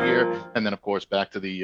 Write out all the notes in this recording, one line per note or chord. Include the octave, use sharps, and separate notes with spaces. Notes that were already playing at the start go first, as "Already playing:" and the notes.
Already playing: G2 F3 A#3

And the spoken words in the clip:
year, and then of course back to the